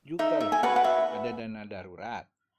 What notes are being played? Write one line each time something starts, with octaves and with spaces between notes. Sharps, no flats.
D#4 E5
E5
G#5
F#4 B4 F#5
F#5
E5